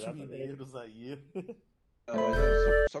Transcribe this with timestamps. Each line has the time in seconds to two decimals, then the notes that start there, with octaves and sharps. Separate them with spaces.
2.14 A3 C5 B5
2.33 E1 A4 D5 G6
2.60 D5